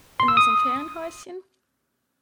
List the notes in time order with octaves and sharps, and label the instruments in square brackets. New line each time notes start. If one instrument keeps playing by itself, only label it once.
[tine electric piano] C6
E6
D#6